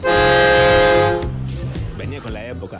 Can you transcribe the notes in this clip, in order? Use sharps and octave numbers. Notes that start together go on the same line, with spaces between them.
F3 G#4 C5